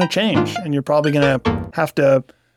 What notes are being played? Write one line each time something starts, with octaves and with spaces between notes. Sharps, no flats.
G5 A#5 B5 G6
G#2 D#3 D4 F4
F5 C7
F#6 G6
A1 A#4 D6 A6
A1 E2 G2 A#3 A4 C#6